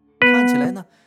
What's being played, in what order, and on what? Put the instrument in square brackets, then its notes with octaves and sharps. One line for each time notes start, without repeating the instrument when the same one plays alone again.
[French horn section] B3 [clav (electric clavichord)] B4